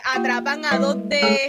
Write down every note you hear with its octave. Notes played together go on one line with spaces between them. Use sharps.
A#3 F4 G4 G5
G3 G#3 E4 B4 D#5 E5
G#3 A3 G#4 A4 G#5 A#5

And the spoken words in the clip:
atrapan a dos de